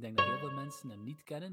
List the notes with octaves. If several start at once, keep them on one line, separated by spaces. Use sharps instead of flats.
C#5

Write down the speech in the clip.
denk dat heel veel mensen hem niet kennen.